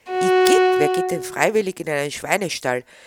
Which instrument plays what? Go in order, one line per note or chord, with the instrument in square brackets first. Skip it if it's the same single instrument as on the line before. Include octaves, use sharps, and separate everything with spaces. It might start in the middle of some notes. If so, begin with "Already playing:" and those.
[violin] F#4